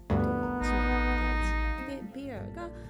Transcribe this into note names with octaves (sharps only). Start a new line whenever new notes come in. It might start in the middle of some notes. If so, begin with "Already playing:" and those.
D2 G2 B3
A1 D#4